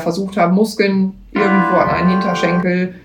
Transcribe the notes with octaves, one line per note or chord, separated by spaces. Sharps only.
G3 B3 D4 E4 F4 B4
A3 G4